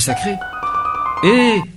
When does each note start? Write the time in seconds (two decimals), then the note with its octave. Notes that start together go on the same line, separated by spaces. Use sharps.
0.10 F#5
0.41 F#6
0.53 D#6
0.63 D6
0.74 D6
0.85 D#6
0.95 D6
1.06 C6
1.17 C6
1.27 A#5
1.38 A5